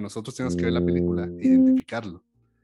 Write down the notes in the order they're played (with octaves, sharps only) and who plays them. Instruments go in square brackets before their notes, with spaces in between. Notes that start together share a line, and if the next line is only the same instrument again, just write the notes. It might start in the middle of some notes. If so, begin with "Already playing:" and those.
[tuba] F2
C4